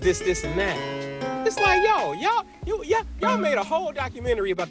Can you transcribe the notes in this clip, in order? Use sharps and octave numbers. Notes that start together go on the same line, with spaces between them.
G#4
A4
E4
F#5
C#3
C4
G#5
G#3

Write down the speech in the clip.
this, this, and that. It's like, yo, y'all, you, y'all, y'all made a whole documentary about